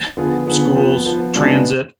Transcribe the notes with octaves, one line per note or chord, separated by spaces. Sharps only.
D3 F3 B3 F4 G#4
D3 F3 B3 F4 G#4
F3 B3 F4
F3 B3 F4
C#3 G#3 B3 D4 F#4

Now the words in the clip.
schools transit.